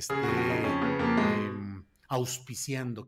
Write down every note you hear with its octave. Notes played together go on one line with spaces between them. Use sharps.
C#3 G#4
F#4
F2
F#4
C#3 D#4
F2 C#4
C#3 B3
F2 A#3
B2 G#3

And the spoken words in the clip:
esté em, auspiciando,